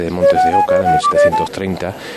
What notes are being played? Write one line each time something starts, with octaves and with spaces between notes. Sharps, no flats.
C#5
F#5
G#5
C#5
F#5
D6
D5
A5